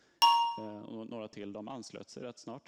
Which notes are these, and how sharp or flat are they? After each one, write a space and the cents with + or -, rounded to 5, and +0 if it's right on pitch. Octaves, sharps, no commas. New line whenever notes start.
A#5 +0 C#6 +0